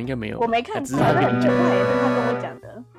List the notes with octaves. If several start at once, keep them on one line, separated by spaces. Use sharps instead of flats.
B2 G3 B3
B4 C#5 D5 E5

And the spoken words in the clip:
应该没有，我没看到，只是他跟你讲的，对，他跟我讲的。